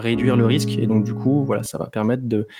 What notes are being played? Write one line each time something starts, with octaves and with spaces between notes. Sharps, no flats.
A#2 G#3 C#4